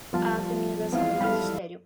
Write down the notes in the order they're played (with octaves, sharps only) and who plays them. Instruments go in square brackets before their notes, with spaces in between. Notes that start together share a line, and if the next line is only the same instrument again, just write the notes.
[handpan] F3 G3 [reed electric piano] B3 F4 A5
[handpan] E3 G#3 [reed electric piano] B3 C4 E4 [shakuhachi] F5
[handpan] G3 E4 A4 [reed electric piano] B5 F6